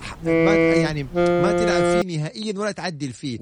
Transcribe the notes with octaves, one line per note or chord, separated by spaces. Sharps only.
E3
F3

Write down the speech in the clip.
ما يعني ما تلعب فيه نهائيا ولا تعدل فيه.